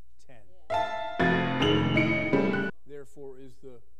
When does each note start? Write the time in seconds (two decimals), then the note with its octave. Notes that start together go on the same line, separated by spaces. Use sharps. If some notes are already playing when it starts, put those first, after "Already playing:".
0.70 E5 F5 A5
1.19 F1 F2 F#4 F5 G#6 A6
1.60 F1 D#3 G#3 F7 F#7
1.94 A2 D#4 C#7 D7
2.33 C#3 G3 A3 C#4
2.53 F#6